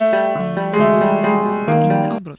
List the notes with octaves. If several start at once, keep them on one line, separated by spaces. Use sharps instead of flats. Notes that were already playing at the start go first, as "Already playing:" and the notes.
Already playing: A3
G3
D3
G3
G#3
D3 A3
G3
G3 G#3
G3
D#3 A#3
G3